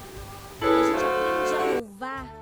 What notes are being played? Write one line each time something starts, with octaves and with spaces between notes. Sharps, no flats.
C#4 E4 G#4 A4 B4 C#5
D3 F#3 A3 F#4 C5 F5
D3 G3 E4 F#4